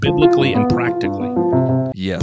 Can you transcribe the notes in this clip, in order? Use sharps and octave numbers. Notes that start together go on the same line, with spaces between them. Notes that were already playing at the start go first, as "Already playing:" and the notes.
F3
F4
G2
B3
F3
F4
G2
B3
F3
C3
C3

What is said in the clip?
biblically and practically. yes.